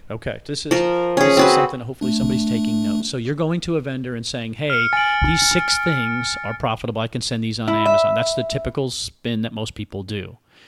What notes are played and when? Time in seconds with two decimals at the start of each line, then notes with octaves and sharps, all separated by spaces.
0.71 F3 A#4
1.17 C#4 G#4
1.37 C4 F#4 B4
2.01 A3 D4
4.70 F6 C#7
4.93 G#5 A6 D7 F#7
7.68 E4
7.86 E5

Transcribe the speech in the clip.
Okay, this is this is something that hopefully somebody's taking notes. So you're going to a vendor and saying, "Hey, these six things are profitable. I can send these on Amazon." That's the typical spin that most people do.